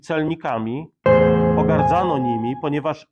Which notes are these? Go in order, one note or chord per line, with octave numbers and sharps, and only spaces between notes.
E2 A2 G#4 C5
G#5